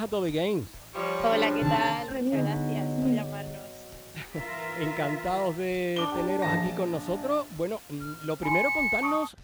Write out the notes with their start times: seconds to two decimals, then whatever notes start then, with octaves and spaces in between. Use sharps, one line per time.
0.94 F3 G3 C#5
1.32 C#3 D4
1.61 C3 D#3 C4 A5
2.33 B2 D3 F#3 D#4 G#4
4.35 E3 F4 A#4 E5
5.96 D4 D6 G7
6.12 G4 A5
6.42 A#1 A5 A#6
6.82 D4
8.00 F6
8.43 G#5 B5 C6 C#7
9.02 A5 C#6 D#6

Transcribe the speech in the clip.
a Todo Games. Hola, ¿qué tal? Muchas gracias por llamarnos. Encantados de teneros aquí con nosotros. Bueno, mm, lo primero contarnos,